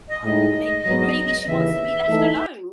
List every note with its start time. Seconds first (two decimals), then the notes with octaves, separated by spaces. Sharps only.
0.09 D#5
0.24 A2 G#3 D#4 G#4 D#5
0.86 G#2 F#3 B3
1.41 D#5
1.47 D#2 C#3 E3 E5
2.08 E3 A3 D#4 A4